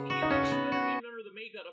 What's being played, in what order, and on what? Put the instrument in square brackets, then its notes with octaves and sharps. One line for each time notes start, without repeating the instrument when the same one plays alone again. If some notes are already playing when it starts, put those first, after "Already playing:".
Already playing: [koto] C#3 B3
F#4
[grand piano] D#4
[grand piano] C#4 [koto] F#4
[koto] B3
F#4